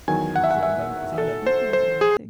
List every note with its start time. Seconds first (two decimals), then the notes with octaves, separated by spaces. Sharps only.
0.08 E2 D#3 F#3 G#5
0.36 F#5
0.44 E5
0.51 F#5
0.63 E5
1.18 A4
1.46 C5
1.73 C5
2.01 G#4